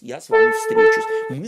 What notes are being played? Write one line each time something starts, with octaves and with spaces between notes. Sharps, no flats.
A4
A4